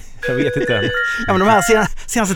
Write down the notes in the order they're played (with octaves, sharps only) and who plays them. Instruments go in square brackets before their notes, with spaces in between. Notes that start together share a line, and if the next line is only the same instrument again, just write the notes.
[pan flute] B4 [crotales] G#6
[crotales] A6 F#7
F6 A#6
[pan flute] F5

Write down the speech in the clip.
jag vet inte än. Ja men de här sena, senaste